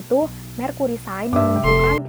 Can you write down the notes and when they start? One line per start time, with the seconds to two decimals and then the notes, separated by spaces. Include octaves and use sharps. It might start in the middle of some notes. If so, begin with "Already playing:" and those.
1.33 G2 E5 D6
1.64 F1 A4 C6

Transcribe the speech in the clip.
itu, Mercury sign menunjukkan